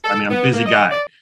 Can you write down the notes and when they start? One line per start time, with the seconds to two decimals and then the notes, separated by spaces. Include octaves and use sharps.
0.04 A4
0.31 B3
0.53 A#3
0.66 D#5
0.91 D5